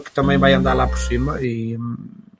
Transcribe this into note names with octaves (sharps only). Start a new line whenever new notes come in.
B1 F#3
B1 A4 C5 F6 A#6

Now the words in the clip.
que também vai andar lá por cima e,